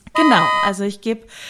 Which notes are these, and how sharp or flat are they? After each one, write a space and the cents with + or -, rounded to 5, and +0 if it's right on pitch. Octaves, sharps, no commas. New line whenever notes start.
D#5 +0 B5 +35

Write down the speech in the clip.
Genau, also ich gebe